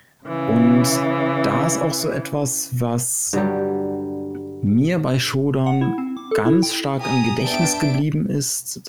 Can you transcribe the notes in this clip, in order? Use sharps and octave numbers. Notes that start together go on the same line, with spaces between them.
C#3 E3
G2 D3 F#3 G3
F#5
E4
C4
D6
A4
E4
G5
G4 G#5 A#5 D#6
B3 D4 E5 G5 A5 D7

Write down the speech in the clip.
Und da ist auch so etwas, was mir bei Shodan ganz stark im Gedächtnis geblieben ist.